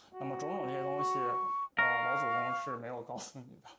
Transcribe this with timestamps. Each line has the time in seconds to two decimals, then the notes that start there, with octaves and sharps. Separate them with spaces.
0.14 F#4
0.98 C#6
1.79 A#4 F5 C#6